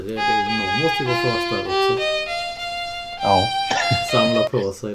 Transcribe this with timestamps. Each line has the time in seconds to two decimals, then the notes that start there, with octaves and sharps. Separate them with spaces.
0.17 G#4
0.48 G#4
1.08 F4
1.68 G4
1.99 D#5
2.28 F5
2.59 F5
3.19 G5
3.80 F5
4.10 D#5